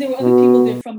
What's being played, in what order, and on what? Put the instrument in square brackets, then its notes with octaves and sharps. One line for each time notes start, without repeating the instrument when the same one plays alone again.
[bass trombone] B2